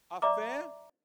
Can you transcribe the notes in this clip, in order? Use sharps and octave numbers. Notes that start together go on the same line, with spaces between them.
D5 E5 A#5 D6